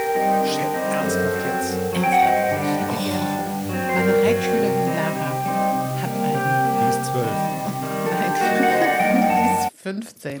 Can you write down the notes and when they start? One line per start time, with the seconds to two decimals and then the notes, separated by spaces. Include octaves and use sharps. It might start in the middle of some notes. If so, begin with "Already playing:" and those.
Already playing: G4 A#4
0.15 G3 C4 D#4
0.45 D3
0.74 G3 C4 D#4
1.03 F#2 A4 C5
1.34 F#3 C4
1.62 F#2
1.93 F#3 C4
2.04 G5
2.12 F#5
2.22 G2 C5 D#5
2.51 D3 G3 D4
2.80 G2
3.10 D3 G3 D4
3.39 G2
3.69 F#3 C4
3.89 C5
3.98 G2 A#4 D5
4.27 F#3 C4
4.58 C3
4.87 G3 C4 D#4
5.16 C3 G4
5.45 G3 C4 D#4
5.75 C3
6.05 G3 A#3
6.34 C3 G4
6.64 G3 A#3
6.94 C3
7.23 D#3 G3
7.52 C3
7.82 D#3 G3
8.06 A4
8.11 D3 G4
8.40 G3 A#3 D#4 F#4
8.63 F#5
8.70 D3 C5 D#5
8.84 D5 F#5
9.00 G3 A#3 D#4 D#5 G5
9.29 F#2 F#5 A5